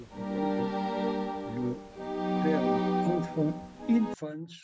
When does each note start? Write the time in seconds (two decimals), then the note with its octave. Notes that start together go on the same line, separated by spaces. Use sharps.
0.14 G3 A#3 D4 G4 A#4
1.97 F#3 B3 D#4 G4
3.78 G#3 B3 D#4 G#4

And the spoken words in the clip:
la parole. Donc, le terme enfant, infants,